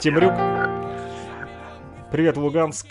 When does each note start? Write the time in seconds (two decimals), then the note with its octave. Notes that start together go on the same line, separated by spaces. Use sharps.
0.21 A#2 F4
0.25 F3
0.38 G4
0.56 G4